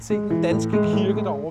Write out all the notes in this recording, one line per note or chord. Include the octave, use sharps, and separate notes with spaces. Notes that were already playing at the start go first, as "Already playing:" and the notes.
G#3
E3
A2
G#3
A2
G#3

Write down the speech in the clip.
se den danske kirke derovre.